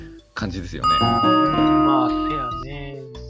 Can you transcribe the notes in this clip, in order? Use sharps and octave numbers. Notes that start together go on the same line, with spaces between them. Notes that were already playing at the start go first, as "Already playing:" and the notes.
D#6
F#2 A#2
F#3 D#4
D#4 F4